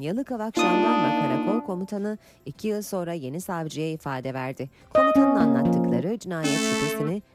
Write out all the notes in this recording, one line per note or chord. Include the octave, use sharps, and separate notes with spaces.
A#3 D4 D#4 F4 D#6
D#5
C#4
A#3
F3
A3 C#4 A4